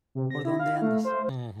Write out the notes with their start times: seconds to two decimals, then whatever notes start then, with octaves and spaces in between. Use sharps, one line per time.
0.15 C3
0.30 A#6
0.45 E4
0.60 F5
0.81 A3
1.05 C5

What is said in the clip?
¿por dónde andas?